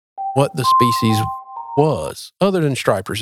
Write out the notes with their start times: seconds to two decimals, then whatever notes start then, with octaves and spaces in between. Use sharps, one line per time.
0.18 G5
0.64 C6
1.10 G5
1.56 A#5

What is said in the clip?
what the species was, other than stripers.